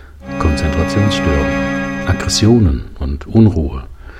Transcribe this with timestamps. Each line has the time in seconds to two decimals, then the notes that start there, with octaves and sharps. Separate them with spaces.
0.23 G2 C#3 C#4 G4 D#6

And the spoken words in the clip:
Konzentrationsstörungen, Aggressionen und Unruhe,